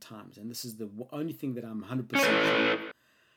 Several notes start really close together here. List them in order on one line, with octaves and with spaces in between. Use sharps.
C#4 C#5 B4 A4 E4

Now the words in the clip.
times, and this is the only thing that I'm 100% sure of.